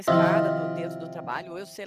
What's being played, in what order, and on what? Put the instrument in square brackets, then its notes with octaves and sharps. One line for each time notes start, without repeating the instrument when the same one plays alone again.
[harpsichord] C3 [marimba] D#3 F3 E4 [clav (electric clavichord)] F4 D#5 E5